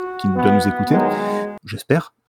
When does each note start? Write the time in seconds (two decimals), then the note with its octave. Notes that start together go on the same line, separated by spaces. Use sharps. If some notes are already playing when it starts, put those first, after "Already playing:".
Already playing: F#4
0.35 F#2 E3 B3
0.88 E2 D#3 F#3 G#3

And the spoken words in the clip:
qui doit nous écouter, j'espère.